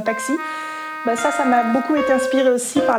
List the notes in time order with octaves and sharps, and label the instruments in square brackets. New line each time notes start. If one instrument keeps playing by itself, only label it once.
[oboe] C5
D#4
[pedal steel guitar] F5
[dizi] C5 [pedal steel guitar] C#5
[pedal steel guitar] C4 D#4 F4 [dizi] C5